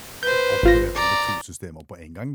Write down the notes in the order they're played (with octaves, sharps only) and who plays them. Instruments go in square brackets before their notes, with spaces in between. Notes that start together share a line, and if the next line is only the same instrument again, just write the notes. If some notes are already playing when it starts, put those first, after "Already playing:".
[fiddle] B4 C5 [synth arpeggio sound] G6
[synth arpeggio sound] G#1 F4 A#6
[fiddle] D5 A#5